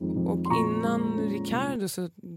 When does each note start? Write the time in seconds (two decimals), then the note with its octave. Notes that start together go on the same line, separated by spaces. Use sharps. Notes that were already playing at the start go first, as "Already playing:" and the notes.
Already playing: F2 D#3 G#3
0.16 F2
0.45 C6
0.50 A#2 A#5 C#6
0.84 G#3
1.17 C#4
1.50 C2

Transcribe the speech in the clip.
och innan Ricardo så,